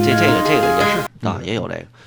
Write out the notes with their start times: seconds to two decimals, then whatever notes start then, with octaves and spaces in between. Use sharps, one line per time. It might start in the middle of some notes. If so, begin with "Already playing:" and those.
Already playing: F4
0.11 G#3
0.28 D#4
0.45 G#4
0.63 G#4
0.80 G#3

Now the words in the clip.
这这个这个也是啊，也有这个。